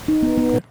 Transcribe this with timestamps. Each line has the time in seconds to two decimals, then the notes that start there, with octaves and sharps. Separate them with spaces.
0.08 D#4
0.23 B3
0.38 B3